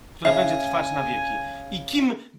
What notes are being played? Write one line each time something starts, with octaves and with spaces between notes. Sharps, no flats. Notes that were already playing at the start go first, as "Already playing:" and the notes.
C#3 E5 G#5